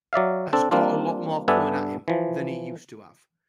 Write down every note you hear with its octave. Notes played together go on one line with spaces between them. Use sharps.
F#3 D5 E5 F5
C4 D4 A4
G3 A#3 C4 D4 F4
G2 B3 D4 A4 E5 G#5
E3 F3